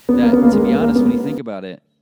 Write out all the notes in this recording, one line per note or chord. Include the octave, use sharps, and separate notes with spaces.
B3
A#3
B3
A#3
G#3
A#3
A#3
B3